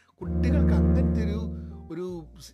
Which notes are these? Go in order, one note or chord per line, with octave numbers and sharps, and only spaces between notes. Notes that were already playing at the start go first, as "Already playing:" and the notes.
D#2 F3